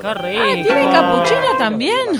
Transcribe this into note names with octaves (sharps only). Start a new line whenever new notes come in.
G5
F3 C#4 A#4 A5
B4 C5